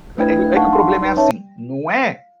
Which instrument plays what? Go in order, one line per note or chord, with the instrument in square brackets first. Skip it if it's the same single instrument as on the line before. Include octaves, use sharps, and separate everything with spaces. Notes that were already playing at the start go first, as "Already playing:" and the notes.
[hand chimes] A3 D4 E4 B4 G5 G#6
A3
D4 D#4 F5 F#5 A5 C#6
C6
D#4 B4
C#4 D#4 C#5 E5 A5